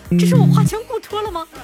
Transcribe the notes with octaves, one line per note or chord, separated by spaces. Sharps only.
F3
C#3